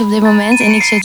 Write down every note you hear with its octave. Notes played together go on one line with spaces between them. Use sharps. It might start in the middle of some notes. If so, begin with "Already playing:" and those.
Already playing: B5
A#5 A6
D#7
A#5 D7
C#7
C7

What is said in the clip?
op dit moment. En ik zit